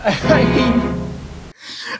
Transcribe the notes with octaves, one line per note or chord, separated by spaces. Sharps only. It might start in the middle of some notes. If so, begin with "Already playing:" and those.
D2 C3 F3 G#3 B3